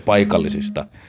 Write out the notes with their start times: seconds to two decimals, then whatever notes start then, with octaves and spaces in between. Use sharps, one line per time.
0.07 G#3